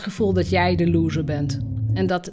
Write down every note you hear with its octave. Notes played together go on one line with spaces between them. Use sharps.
F#2 F3
F#2
C#3 F3
C#3
F#2 F#3
C#3 A3
C#3
C#3 C4
A2 C#4
A2
A2 C4
A2
A2 C#4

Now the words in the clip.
gevoel dat jij de loser bent. En dat